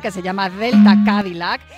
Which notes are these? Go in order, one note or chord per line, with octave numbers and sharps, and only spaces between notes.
G#3